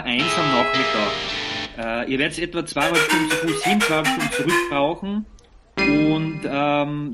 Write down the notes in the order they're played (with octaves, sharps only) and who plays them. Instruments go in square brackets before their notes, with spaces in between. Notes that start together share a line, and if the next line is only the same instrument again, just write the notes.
[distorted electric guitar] A2 [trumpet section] G#4 E5
[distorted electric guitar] G3 A#3
G2 A3
[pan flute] C#5
A#4
D#4
B4
G#4
F#5
A#4
C4
A#3
B4
F4
[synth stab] A1 G3 C7 D#7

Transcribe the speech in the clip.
eins am Nachmittag. Äh, ihr werdet etwa zweieinhalb Stunden zu Fuß hin, zweieinhalb Stunden zurück brauchen. Und ähm,